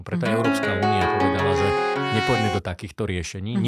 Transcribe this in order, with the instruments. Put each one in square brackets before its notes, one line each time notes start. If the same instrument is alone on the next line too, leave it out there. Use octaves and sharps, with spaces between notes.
[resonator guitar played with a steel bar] A2 [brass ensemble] C4
[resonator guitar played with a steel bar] C#4
G#3
[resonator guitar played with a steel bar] F#4 [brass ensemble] G#4
[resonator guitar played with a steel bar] A2
C#4
[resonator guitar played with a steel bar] C#3 [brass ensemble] G#4
[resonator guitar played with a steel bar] C4
F#3
[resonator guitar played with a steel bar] C#3 [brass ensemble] F#4
[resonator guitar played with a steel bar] C#3
C4